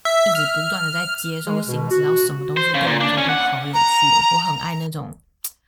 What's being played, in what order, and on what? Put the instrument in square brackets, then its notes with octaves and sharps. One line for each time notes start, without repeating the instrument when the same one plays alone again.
[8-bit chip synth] E5
F6
[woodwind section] G#3
B2
F#4
[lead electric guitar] C5
C#3
A#2
D4
C#4
F#5
[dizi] A#5